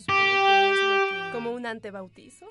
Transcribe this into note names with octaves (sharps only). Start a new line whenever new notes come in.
G4